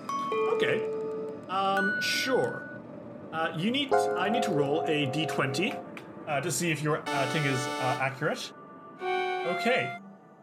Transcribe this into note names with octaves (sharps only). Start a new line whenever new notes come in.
C#6
A4
F#6
G#4 C5 F5 F#5
D4 A4 F#5
F#4 F#5 G5
F5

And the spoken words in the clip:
Okay. Um, sure. Uh, you need. I need to roll a d20 uh, to see if your uh, thing is uh, accurate. Okay.